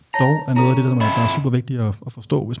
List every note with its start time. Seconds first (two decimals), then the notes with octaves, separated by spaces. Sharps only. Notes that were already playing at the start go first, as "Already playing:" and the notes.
0.14 C#5 A5 A#5
0.56 C#4 E4 A4
1.01 F2 E4 D#5